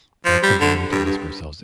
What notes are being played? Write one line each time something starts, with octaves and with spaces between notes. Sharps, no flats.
F3
G3
D3
G2
G2